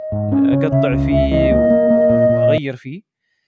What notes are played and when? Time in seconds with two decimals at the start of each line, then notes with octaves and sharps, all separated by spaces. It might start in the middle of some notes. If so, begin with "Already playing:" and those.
Already playing: D#5
0.12 G#2
0.32 C#4
0.52 C#3 C#5
0.71 C#3 E5
0.92 C#2
1.11 C#2 E5
1.31 E3 D#5
1.51 A#3
1.70 A#3
1.90 A#3
2.10 A#2
2.29 A#2